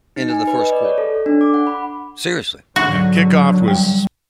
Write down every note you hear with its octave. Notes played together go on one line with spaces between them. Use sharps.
D#4
G#5
B4
D#5
D5
C#5
A4
A4
D4
D6
F#5
B5
G#2 D3 F#3 F#4
G3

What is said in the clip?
into the first quarter. Seriously. Yeah, kickoff was